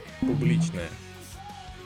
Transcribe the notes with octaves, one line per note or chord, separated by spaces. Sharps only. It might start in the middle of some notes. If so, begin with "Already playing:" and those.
C4
D3
E3